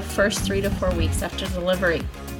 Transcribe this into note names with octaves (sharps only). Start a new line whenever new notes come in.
G3
G2
A#1
F3
D2
F2
C#4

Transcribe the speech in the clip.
first three to four weeks after delivery.